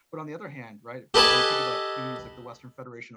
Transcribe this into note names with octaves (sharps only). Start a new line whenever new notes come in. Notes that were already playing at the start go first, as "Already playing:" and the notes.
G4 A4 B4 D#5 G#5 A5